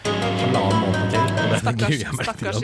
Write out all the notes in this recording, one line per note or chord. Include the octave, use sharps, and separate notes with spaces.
G#2 F#3 G#3 C#4
A#3
A#3
B3
E4
D#4
E4
C#3 E3 A#3 D#4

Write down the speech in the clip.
halvannen måned til. Og det Stakkars, jeg stakkars.